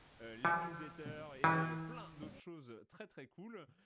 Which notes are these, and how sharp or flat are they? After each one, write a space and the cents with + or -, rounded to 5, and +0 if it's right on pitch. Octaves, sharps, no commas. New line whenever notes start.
E3 +45
E3 -35